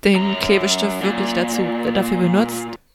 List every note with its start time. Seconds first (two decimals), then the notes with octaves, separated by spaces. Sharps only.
0.14 F#2 A#5
1.01 A#2